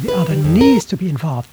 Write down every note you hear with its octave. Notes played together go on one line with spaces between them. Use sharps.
B4
G3
F2
A#4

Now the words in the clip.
The other needs to be involved.